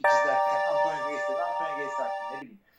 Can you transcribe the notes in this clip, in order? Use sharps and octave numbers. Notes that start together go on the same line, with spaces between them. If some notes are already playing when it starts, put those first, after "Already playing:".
D5 G5 A#5 D6 A6